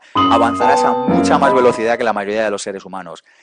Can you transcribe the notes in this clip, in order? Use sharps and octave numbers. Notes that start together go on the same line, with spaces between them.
F#2 C6 D#6 F#7
B3 G5 A5
F#2 A#3
D#5 B5